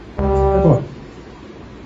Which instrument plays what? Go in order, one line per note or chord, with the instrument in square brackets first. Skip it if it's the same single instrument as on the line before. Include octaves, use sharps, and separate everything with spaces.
[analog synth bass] C#2 [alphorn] G3